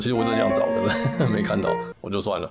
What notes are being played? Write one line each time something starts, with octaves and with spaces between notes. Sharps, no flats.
C4 F5
E5
C#5
A#3
F3
A#4